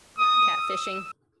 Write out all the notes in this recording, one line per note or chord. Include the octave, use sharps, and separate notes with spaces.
D#6
E6